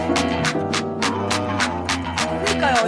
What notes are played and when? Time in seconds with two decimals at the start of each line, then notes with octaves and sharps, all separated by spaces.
0.09 A#3 C#4 F4
0.24 G3
0.39 D#3
0.54 G2 D#4 G4
0.69 A#3
0.84 G3
1.00 A#3
1.15 G3